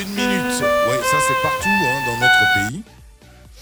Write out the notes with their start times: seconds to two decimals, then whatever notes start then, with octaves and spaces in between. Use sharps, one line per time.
0.17 B3
0.61 D5
1.02 C5
1.63 A5
2.22 F#5